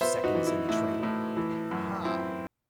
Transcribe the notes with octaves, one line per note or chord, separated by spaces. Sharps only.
B3 C5 E5
D#4 F#4
E3
E4
A2 E4
A2
E3
F#2
C4 E4